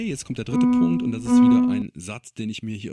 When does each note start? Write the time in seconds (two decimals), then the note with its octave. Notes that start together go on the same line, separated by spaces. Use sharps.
0.50 B3
1.27 B3